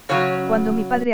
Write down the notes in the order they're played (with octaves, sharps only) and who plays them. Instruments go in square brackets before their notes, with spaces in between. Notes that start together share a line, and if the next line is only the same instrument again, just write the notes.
[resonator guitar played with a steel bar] C#3 F#3 C#4 C#5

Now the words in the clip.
Cuando mi padre